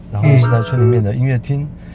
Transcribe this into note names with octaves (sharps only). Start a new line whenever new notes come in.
D4 G#4 E5
B4 A#5 D6 E6 F6 G6
A2 F#4 E6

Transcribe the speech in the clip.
然后嗯是在村里面的音乐厅，